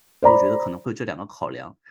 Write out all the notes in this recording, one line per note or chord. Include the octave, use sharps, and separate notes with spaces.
C5 D5 A#5 B5